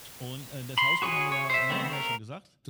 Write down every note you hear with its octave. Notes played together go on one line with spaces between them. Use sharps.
B5 C6
F#4 G#4 C#5 F#5 G#5
C#5
C5 E5
C#3 A3 B3 C4
A#4